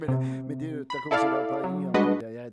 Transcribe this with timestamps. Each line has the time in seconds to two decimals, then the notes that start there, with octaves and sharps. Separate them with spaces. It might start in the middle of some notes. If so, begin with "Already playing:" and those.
0.08 C3
0.90 B5
1.11 E4 A4 D5 F5
1.64 F#3
1.94 G3 G#3 D4 F#4 B4 D#5